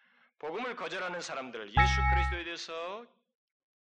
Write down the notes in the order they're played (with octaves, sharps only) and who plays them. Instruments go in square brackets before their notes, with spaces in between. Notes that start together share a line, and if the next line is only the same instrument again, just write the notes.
[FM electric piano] C2 G#5 E6 A#6 C#7